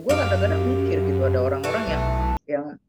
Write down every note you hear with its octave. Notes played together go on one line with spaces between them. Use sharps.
F#2 G4 F5
E3 A3
B1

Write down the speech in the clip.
Gue kadang-kadang mikir gitu ada orang-orang yang yang